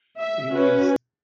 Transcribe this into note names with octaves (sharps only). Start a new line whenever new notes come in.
E5
C#4 F#4 B4